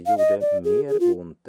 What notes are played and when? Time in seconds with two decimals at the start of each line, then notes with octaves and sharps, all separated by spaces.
0.06 F5
0.18 D#5
0.41 D5
0.64 G#4
0.88 G#4
1.00 F4